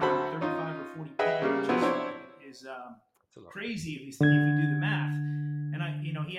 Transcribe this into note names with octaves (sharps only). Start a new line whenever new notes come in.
D2 F#3 F#4 A4 C5 B5
C#4 D#4 F4
G#4 B4 D#5 E5 F#5 G5
C#3 G3 A#3
C3 F3 F#3 B3 C4 E4
C4 D4 E4 C5 C#5
D3 G#6